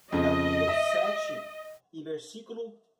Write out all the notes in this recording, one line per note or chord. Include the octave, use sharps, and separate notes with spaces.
F2 C#3 D#5
E5